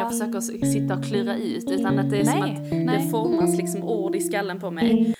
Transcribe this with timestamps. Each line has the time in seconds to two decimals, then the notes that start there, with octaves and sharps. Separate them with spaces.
0.10 A#3
0.62 C#3 C#4
1.15 A#3
1.67 C#4
1.78 A#3
1.89 C#3 C#4
2.19 D3 D4
2.72 E3 E4
3.25 F4
3.32 E4
3.40 F3 F4
4.81 A#3
4.88 A3